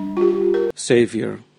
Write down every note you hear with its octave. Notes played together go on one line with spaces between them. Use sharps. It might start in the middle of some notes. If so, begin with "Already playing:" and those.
Already playing: G3 D4
F4
G4
A#4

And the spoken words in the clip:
Savior.